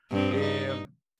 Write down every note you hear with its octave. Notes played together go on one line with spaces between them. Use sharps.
G2 C4
D#4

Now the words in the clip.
Eh,